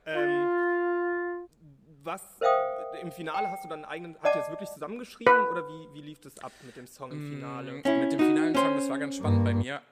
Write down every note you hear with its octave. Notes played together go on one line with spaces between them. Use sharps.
F4
A#4 C5 E5 F5 G5 D#6
G5
D5 D#5 F#5 A5 D6
B4
C#4 E4
D#4 F#4
C#4 C5
G2 A#3